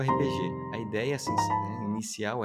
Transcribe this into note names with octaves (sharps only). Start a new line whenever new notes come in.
F2 C3 D#3 G3 A#5 C6
G#2 F3 B5
A#5
A5 B5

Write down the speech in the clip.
RPG. A ideia assim, né, inicial